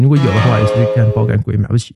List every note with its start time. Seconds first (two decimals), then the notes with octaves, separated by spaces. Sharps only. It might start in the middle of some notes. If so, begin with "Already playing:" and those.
0.16 E3
0.26 F#3
0.37 E2
0.47 G#2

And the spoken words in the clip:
如果有的话，也是干爆干贵，买不起。